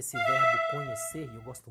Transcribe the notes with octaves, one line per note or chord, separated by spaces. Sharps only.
F5
E5